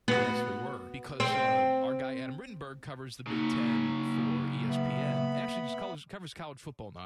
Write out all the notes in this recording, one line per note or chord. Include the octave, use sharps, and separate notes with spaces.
B3 F#4
C4
C#3 F#3 A#3 D#4
B3 E5 B5